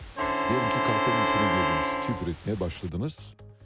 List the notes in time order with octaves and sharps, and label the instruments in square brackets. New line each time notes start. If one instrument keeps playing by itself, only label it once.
[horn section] D3 C#4 E4 C5